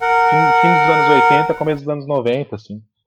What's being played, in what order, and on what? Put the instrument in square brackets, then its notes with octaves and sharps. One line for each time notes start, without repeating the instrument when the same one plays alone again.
[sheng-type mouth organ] A#4 F#5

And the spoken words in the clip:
fim, fim dos anos 80, começo dos anos 90, assim.